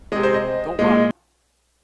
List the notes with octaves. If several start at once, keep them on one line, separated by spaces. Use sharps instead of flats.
C3 G#3 D#5
C5
D#5
A#2 G#3